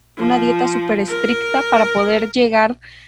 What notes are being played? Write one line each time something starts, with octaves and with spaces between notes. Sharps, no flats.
F3
A#4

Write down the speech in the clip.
una dieta súper estricta para poder llegar